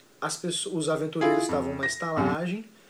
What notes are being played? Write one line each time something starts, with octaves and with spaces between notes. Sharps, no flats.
E4 F4 G#4
F2
A#6
B1 F#2 C3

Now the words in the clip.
pessoas, os aventureiros estavam na estalagem